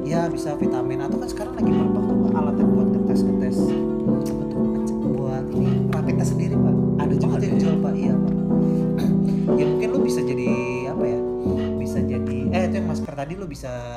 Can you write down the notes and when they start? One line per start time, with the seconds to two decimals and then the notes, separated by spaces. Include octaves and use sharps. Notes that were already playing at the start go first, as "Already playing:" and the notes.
Already playing: F#3 C4 E4
0.11 F#3 C4 E4
0.61 F#3 C4 E4
1.09 F#3 C4 E4
1.59 A2 G3 B3 D4 F#4
2.08 A2 G3 B3 D4 F#4
2.58 A2 G3 B3 D4 F#4
3.07 A2 G3 B3 D4 F#4
3.57 D3 F#3 A3 E4 B4
4.06 D3 F#3 A3 E4 B4
4.55 D3 F#3 A3 E4 B4
5.04 D3 F#3 A3 E4 B4
5.53 E2 C3 G3 B3 F#4
6.03 E2 C3 G3 B3 F#4
6.52 E2 C3 G3 B3 F#4
7.01 E2 C3 G3 B3 F#4
7.50 E3 G3 B3
8.00 E3 G3 B3
8.49 E3 G3 B3
8.99 E3 G3 B3
9.48 F#3 B3 F#4 A4 D5
9.97 F#3 B3 F#4 A4 D5
10.46 F#3 B3 F#4 A4 D5
10.96 F#3 B3 F#4 A4 D5
11.45 F#2 F#3 A3
11.95 F#2 F#3 A3
12.44 F#2 F#3 A3